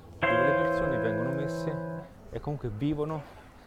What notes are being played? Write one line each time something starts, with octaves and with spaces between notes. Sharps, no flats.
E3 C5 C#5 F5 C6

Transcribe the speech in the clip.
dove le persone vengono messe e comunque vivono